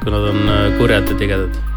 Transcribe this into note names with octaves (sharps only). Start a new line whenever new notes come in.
C#4 E4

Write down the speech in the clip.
kui nad on äh, kurjad ja tigedad.